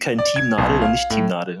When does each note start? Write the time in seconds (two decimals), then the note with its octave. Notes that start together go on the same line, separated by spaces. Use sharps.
0.19 D5
0.36 G#6
0.58 B1
0.82 F5
1.10 A2